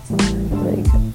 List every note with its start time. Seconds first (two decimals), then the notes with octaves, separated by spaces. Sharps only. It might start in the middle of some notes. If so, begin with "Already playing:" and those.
0.10 A2 E3 G3
0.51 D2 G#2 G3 D4
0.93 A2